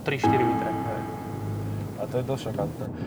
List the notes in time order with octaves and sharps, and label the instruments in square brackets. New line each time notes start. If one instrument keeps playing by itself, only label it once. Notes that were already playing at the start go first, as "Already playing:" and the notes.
[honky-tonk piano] F2 A2 [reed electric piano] G#5